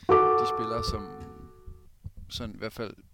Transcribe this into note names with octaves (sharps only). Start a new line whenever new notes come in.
F#4 A4 D6